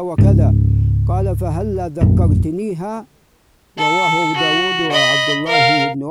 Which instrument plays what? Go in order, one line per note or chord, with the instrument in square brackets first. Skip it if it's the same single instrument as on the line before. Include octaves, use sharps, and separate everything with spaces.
[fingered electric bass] C#2 G#2
D#1 A#1 F#2
[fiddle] A4
F#4
D#5 B5
A#4 F5